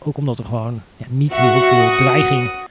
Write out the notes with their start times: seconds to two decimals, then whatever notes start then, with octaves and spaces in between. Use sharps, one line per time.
1.32 F#4 E5 C#6
1.83 D#6